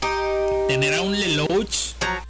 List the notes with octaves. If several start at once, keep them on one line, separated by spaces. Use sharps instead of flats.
D#4 G4
F3 F#3 A#5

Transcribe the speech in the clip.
Tener a un Lelouch.